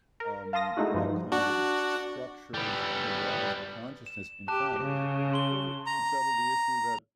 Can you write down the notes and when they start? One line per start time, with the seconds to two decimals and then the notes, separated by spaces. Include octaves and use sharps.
0.20 A#4
0.53 F5 A5 C6 D#6 A#6
0.77 G#3 A3 D#4 E4 F#4
0.94 G2 F3 D#4
1.32 D4 F#4
2.54 G3 B3
4.06 E7
4.48 G4 A5 F#6 E7
4.79 C#3
5.34 C6 G7
5.86 A#5